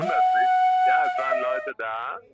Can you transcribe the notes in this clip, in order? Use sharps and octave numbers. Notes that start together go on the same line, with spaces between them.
E5
F#5
F#5
E5
D#5